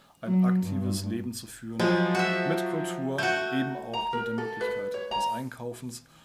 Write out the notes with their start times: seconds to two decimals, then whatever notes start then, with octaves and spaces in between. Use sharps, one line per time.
0.25 F#3
0.62 G2
1.79 F3 F#3 G#3
2.15 F#4 E5
3.18 A3 F#4 G6
3.93 A#5
4.13 A#4
4.38 A4
4.61 B4
4.94 C#5
5.11 A#5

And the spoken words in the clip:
ein aktives Leben zu führen, mit Kultur, eben auch mit der Möglichkeit des Einkaufens